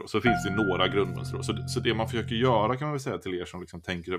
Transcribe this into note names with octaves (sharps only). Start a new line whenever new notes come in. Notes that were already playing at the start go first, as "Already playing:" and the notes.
F1 F3 B3 F5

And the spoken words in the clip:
Då. Så finns det några grundmönster. Då. Så, så det man försöker göra kan man väl säga till er som liksom tänker,